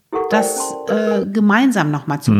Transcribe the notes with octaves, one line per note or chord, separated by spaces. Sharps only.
E4 G4 A4 A#4 F#5 C#6
A#4 C5 D5 G5
C#4 A5 C6
A#4 B4
A#4 G#5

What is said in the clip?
das äh, gemeinsam nochmal zu mhm.